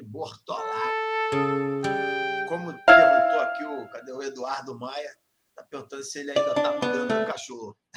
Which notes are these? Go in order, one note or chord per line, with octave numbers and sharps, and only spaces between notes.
A4
C#3
G3 G5
E4 F5
D5
D4
B3
A3